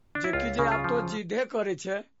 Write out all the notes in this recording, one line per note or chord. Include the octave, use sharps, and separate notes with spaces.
D4
E4
C#2 F4
C#3
F4
F3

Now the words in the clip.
जे कि जे आब तो जिदे करे छै